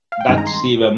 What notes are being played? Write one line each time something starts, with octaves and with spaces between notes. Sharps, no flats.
F5
G5
G2 D#3 G#3 C4 D#4 G#5
A#5
C6